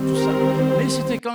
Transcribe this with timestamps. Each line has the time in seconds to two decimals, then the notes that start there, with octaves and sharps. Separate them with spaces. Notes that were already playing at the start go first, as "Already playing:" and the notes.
Already playing: D#3 G3 C4
0.15 A#4
0.57 C5